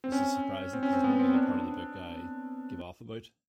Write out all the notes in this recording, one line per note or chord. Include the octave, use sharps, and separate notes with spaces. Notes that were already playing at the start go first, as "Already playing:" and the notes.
C4
C#4
C4
C#4
C4
B3
C4
D4
D4